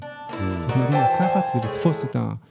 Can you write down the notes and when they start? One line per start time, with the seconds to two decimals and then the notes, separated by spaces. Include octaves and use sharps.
0.02 D4
0.29 A#3 D4 E4
0.69 A#3 F#4 D5 D#5
0.92 E3 C5 G5 A5
1.22 C5 F5 G#5
1.62 A2 G#3 G#4